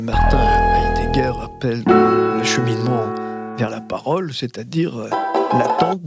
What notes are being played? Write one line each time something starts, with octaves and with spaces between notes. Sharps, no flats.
E1 G#5
A2 F#4 E6
E4 B4 G5
E4 G4 B4
D#3 C5 G#5
E3 D#5 A5
A4 F#5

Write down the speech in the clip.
Martin Heidegger appelle l'acheminement vers la parole, c'est-à-dire l'attente